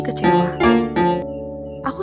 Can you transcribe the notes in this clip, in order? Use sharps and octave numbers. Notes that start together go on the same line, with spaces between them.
F3
A#3 F4
F3